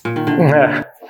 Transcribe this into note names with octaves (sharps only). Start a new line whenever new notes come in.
A#2
D#3
D3